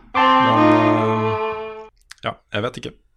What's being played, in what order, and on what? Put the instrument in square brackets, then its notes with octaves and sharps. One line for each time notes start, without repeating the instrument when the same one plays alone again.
[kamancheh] C4 [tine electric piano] A5 C6 D6
[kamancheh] D#4 F4
A3